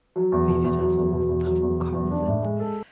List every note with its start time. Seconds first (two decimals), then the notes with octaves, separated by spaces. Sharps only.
0.16 F#3
0.32 E2
0.48 B2
0.64 E2
0.81 F#3
0.97 E2
1.12 B2
1.29 E2
1.45 F#3
1.62 E2
1.78 B2
1.94 E2
2.10 D4
2.27 A2
2.43 G#3
2.60 A4